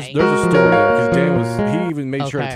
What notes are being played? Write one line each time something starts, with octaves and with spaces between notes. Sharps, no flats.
G#3 F#4 A#4
F3
A#4 C#5
D#4
C#5 F5
A#3
F3
A#2
G#3